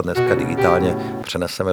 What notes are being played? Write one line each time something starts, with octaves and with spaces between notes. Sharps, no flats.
B2 F#4
C#3
B2 G4
A2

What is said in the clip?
dneska digitálně přeneseme